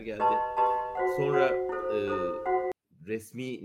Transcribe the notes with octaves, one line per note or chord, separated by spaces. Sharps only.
G4 B4 D#5 A5 C6
G4 B4 D#5 A5 C6
F#4 C5 F#5
F#4 C5 F#5
E4 A4 C5
E4 A4 C5
F#4 C5 F#5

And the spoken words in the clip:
geldi. Sonra e, resmi